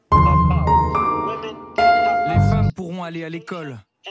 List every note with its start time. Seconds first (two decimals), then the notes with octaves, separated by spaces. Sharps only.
0.12 F1 D#2 D3 F3 C6
0.67 A#5
0.95 D6
1.78 F5
2.34 G#1 G2 D3